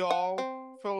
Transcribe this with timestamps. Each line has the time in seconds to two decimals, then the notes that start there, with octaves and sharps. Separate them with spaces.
0.11 F#5
0.38 C4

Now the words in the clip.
all fell